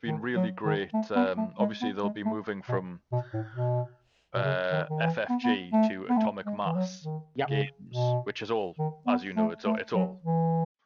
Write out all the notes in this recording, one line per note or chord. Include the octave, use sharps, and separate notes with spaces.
D#3
F#3
D#3
A3
B3
A3
G#3
B3
G#3
A3
B2
B2
A2
B2
B2
C#3
D#3
D#3
E3
B3
B3
A3
B3
A3
G#3
E3
F#3
D#3
C#3
B2
D#3
B3
A3
A3
F#3
E3